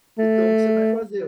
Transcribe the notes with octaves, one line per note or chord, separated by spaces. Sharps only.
A3